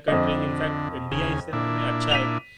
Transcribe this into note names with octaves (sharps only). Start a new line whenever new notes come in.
F2 D3 D#5
D#2 C#3 G#4
A#2 D4 E4
B6 D#7 F7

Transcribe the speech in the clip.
country in fact India इस सेंस में अच्छा एक